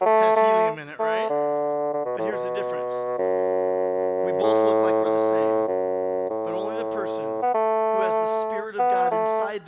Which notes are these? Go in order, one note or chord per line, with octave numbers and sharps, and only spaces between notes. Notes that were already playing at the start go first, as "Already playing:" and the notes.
F#3
A3
A3
A3
D3
D3
B2
A2
B2
F#2
A2
A2
F#2
A2
B3
A3
B3
A3